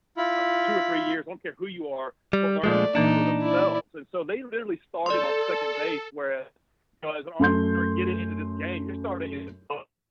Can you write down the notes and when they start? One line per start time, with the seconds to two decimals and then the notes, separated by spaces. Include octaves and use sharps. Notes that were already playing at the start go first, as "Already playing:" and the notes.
0.17 E4 F4 B5
2.33 G3
2.64 A#2 F3 G#3 A3 D5
2.95 A#2 E3 A#3 D4 D#4
3.42 E4 D5
5.06 A4 D5 C6
7.39 F#2 A3 C6 G6